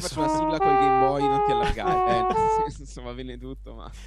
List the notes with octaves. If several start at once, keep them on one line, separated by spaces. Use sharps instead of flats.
D#4
G4
G#4
F#4
A4